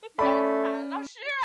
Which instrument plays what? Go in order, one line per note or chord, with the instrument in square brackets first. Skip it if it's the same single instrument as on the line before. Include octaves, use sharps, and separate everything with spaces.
[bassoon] A3 [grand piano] C#4 D5 B5